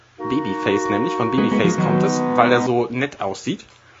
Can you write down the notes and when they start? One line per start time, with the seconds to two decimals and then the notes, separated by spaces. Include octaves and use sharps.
0.18 A#3 D#4 F#4
1.38 G#3 B3
1.51 G#3 B3
1.64 F3 G#3
1.78 B2 D#3 F#3 G#3 B3 D#4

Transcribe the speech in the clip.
Babyface nämlich, von Babyface kommt es, weil er so nett aussieht,